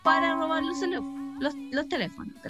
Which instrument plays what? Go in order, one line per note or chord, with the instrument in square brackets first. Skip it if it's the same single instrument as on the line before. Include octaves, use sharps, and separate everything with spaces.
[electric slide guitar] C#4 [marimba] G5 C6 C#6